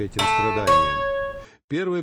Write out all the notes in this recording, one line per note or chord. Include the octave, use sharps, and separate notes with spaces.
A3
C#5